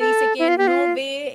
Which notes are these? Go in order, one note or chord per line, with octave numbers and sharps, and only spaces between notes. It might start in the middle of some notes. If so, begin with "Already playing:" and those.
Already playing: A4
E4
F4
G4
F4